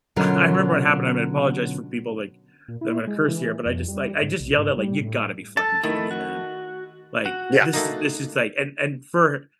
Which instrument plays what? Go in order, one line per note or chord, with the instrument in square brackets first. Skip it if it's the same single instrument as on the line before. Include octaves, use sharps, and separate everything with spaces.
[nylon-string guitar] B2 D3 F#3 C#4 F4 A#4
[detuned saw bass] A#2
E4
G#3
E3
F2
G3
G#2
B1
G#2
G3
A2
[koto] A4 [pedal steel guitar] A5
[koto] D#3 [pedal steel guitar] A3 E4
[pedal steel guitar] F#4
F#4
[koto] A3 A#3 D#4